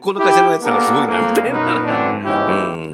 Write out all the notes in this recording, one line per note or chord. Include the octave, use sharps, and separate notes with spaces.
E4 G4
A#3 B3 D4 G4 A4 A#4
F2 A#3
F#2 F#3 D#4 A#4 B4
F#2 D3 E3 F#3 C4 D4
D#2 G#2 E3 C#4 E4 G4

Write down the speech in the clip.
こうの会社のやつなんかすごいな、みたいうな。ん。うん。